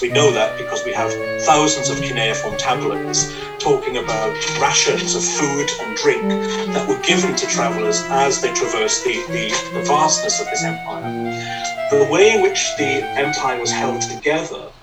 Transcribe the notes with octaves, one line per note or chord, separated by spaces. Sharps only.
B2 D#5
D5
A2 C#5
C#5
C#3
D5
C#5
D3 G#4
G4
F#4
G4
G#4
G#4
A4
B4
D#3 A#4
D#3
F3
A#4
B4
A#4
A4
G3
F#3 G#4
G4
G4
F#3 F#4
F4
E4
E4
F3 D#4
E4
E4
F4
E4
A#4
B4
C5
E3 C#5
C5
F3 C#5
D#5
D#5
F5
F#5
E3
A#2 G5
F5
G5
F5
E5
A2 D#5
F#5
F#5
F5
E5
A2 F#5
G5
F#5
F5
A#2 G5